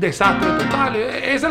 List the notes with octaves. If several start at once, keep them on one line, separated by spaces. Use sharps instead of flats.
A#2 G3 A#3 C4
D#4
A#2 G3 A#3 C4
A#3